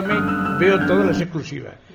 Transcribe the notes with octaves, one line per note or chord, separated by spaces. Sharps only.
F#6
G1 F#2 D3 D#6 F6
E6 F#6
E6 F#6
F#6 G#6
G1 F#2 D3 F6 G6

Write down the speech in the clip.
veo todas las exclusivas.